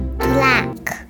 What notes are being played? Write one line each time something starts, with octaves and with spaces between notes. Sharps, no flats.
C3 F3 C4 G4 A4 A#4